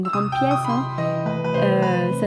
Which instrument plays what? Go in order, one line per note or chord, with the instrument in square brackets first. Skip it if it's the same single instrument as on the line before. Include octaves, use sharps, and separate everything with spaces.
[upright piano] E6
[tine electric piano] C3 [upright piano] D#6
[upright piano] G5
[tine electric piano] C3
[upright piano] D#6
B5
[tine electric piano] C3 [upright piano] C6
[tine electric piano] E3 [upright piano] D#5
[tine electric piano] A3 [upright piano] B4
[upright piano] B4
[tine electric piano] C3 [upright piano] C5
[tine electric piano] A3 [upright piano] B4
[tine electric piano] C4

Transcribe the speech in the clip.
grande pièce. Hein. Euh, ça